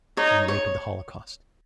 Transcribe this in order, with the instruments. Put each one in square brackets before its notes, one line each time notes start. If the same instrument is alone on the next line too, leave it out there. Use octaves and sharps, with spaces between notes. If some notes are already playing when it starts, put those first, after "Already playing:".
[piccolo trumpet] D#4 [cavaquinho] C#5
[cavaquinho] C#5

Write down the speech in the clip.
in the wake of the Holocaust